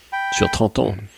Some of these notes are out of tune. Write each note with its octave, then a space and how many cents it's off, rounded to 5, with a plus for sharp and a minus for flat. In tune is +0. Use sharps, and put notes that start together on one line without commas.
G5 +0 B5 +0